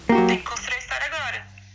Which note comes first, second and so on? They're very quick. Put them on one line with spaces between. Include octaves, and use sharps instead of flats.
A#3 G4 F#4 F#3